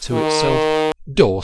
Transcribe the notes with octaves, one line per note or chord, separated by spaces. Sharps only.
D#3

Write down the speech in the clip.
to itself, Door